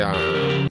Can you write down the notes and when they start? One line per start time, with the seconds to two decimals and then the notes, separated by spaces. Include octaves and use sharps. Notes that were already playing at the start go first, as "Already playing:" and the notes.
Already playing: E2
0.14 G4 A#4
0.34 C#3 F3 C#4 G4 A#4
0.49 G4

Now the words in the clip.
a,